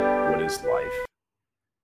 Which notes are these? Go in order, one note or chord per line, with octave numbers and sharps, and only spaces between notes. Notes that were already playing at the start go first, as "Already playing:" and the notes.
Already playing: G3 B3 D4 G4 A4
B4